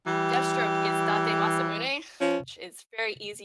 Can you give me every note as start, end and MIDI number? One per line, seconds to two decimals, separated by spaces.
0.07 1.83 52
0.07 1.87 55
2.21 2.37 53
2.21 2.37 61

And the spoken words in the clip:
Deathstroke is Date Masamune, which is very easy.